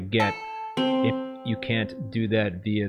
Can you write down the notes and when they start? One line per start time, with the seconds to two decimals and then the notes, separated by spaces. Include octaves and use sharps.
0.20 A4
0.77 C4